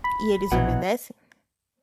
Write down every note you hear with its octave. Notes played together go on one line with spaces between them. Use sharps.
B5
A#1 B2 E3 F#3 F#5